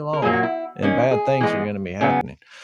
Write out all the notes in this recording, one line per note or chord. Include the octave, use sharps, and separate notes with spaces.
A#4
A#2 F#3 A#3 G#4
F#4
E4
D#3 A#3 C#4
G#4
E3 G#3 B3
C#3 F#3 B3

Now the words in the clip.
long, and bad things are going to be happening.